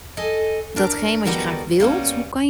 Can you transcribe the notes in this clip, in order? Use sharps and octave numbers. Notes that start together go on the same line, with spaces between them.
A4 D#5 G#5
D4 A#4
D#3 G3 B3 F#4 A4 A#4
G3 A#3 B3 C#4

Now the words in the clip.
datgene wat je graag wilt, hoe kan